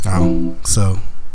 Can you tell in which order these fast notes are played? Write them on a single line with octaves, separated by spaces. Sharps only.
F3 C4 E4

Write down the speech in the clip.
Oh, so,